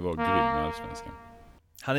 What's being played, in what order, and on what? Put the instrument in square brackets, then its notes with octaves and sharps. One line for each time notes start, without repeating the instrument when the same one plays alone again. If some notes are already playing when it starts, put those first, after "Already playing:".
[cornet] A#3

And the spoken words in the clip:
vara grym i allsvenskan. Han